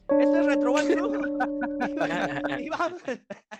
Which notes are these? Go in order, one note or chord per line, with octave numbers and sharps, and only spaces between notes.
D4 C#5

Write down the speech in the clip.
Esto es Retro Wild True. y, vamos,